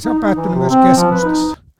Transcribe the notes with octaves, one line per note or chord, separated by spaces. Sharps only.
D#4
D#4
E3
C3
C4
F3
B4
D#4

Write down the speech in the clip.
se on päättynyt myös keskustassa.